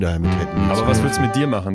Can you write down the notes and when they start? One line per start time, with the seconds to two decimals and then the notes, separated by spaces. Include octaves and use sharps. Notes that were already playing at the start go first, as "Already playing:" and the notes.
0.24 F#2 G4
0.46 D5
0.57 G2
0.67 G4
0.88 A2 G5
1.09 G4
1.30 D5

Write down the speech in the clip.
damit hätten, mir Aber was würdest du mit dir machen,